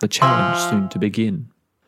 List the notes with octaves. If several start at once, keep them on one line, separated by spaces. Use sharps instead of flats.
F3 E5 G#5 C6